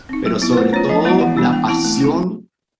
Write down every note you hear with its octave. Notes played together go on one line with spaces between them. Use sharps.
C4 D#4
F#3
B3 E4
B4
A3 C5
C#4 F4 C#5
F3 D#5
G#3 B3 E4 E5
E3 F#5
G3 B3 D4
G#3 G5
C4 E4 A5
A3
C4 D#4